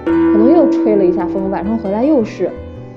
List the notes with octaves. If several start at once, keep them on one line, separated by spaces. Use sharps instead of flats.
E4 B4